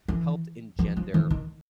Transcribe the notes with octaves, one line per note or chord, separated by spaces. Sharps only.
E3
F3
F3
E3
D#3